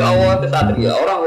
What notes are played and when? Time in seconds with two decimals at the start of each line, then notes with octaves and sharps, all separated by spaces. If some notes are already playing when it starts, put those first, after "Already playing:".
Already playing: A#2 A#3
0.16 F2
0.39 C#3
0.61 D#2 G#2 G#3
0.77 A#2 A#3